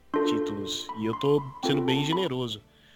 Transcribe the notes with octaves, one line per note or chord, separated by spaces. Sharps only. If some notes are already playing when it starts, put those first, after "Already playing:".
D4 F4 A4 C6
B5
C6
B5
C4 F4 A4 G5
A5
B5